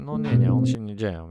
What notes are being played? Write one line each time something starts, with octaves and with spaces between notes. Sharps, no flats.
A3
B2
C4